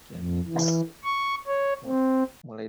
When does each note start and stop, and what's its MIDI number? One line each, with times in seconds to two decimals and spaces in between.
0.14 0.40 41
0.46 0.81 52
1.04 1.35 85
1.47 1.73 73
1.85 2.23 60